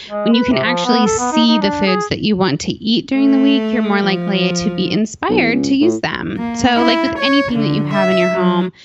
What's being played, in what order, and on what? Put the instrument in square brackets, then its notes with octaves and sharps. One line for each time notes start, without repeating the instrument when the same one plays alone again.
[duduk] G#3
B4
C3
F3
B3
A4
B3
D#4
D#4
D4
G#4
[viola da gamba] A3
F3
[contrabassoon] B1
E2
C#2
A2
[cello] A#3
E4
C#5
D3
E5
F#3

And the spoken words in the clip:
When you can actually see the foods that you want to eat during the week, you're more likely to be inspired to use them. So, like with anything that you have in your home,